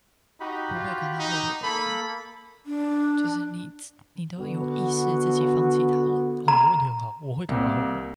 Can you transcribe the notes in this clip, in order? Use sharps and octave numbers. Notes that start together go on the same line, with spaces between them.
D#4 F#4 G4 B5
F4
D#4
A#3 A4 B5
D4
D3 B3 F#4
A#5
C2 A#3 C4